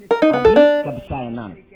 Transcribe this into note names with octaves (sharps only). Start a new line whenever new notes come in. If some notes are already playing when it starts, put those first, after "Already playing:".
A#4
D#4
B3
A4
D4